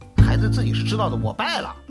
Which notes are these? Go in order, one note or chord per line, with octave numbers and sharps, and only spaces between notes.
A1 A2